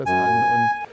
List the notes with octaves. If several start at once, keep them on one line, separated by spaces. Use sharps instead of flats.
F#2 G#5